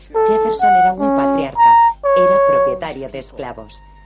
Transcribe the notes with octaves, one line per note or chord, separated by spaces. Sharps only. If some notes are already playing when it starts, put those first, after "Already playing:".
A4
F#5
C#4
A#5
C#5